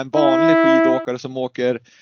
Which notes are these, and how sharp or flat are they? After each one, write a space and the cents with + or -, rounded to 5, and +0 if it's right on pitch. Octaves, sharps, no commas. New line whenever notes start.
E4 -10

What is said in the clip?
en vanlig skidåkare som åker